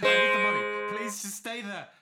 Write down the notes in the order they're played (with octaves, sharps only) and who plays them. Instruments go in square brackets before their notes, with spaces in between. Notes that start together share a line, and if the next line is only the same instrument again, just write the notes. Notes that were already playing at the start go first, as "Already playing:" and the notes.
[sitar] G#3 C5